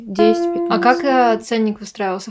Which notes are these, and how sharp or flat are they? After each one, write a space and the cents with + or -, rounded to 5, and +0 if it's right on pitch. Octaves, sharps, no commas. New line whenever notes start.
F4 -30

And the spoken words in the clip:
10-15. А как э, ценник выстраивался?